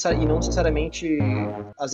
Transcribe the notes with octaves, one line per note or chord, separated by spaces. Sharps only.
A#1
G#2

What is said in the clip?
e não necessariamente as